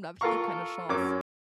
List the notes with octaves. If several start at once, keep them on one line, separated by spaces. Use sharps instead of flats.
F4 A4 A#4 F5 A#5 C#6
F#2 C#4 A#4 D6